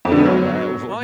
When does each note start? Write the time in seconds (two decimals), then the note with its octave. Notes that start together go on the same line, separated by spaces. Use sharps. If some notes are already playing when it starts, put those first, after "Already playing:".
0.05 F2
0.12 D3
0.19 B3
0.26 F#3